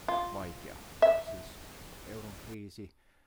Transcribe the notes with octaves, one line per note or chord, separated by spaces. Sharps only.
F4
E5